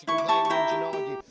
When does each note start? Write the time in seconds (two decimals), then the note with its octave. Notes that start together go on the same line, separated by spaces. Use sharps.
0.07 E4 C#6
0.18 D6
0.28 G4 A5 C#6
0.45 C#6
0.50 E4 G5 A#5
0.71 G4
0.93 G4